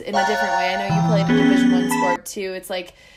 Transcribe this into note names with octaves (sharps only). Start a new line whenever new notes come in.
C#5 F5 G5 A#5 F#6 A6
E3 G5
B3 C#4 G#4 A6 G7
A5 B5 B6 E7